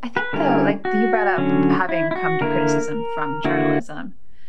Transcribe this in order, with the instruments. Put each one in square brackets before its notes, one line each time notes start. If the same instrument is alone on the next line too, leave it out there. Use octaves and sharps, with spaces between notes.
[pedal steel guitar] B4
D3 G3 C#4 E4 A#4
F#4
D3 F#3 C#4
E4
E4
F#4
D3 A#3 E4 A#4
D3 A#3 E4 F#4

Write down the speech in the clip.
I think though like you brought up having come to criticism from journalism.